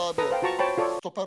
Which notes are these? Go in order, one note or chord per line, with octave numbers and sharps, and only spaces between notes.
A4 B4 A#5 D#6
C5 F5 G5
F4 F#4 A5 A#5 C#6
C5 C#5 G5 A5 B5
F4 A4 C#5 D5